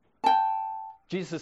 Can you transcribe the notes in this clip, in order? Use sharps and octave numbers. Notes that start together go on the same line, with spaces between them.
G5 A5